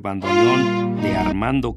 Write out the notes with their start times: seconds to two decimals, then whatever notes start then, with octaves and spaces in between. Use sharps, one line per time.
0.25 A#2 G3 F4
0.99 D#4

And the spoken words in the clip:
bandoneón de Armando